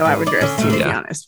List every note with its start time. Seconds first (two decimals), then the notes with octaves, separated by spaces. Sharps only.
0.05 G#2 B4
0.26 D#4 D5
0.41 D3 C#4
0.58 G#2 B2 A3
0.70 D3 C5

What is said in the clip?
how I would dress too, to be honest.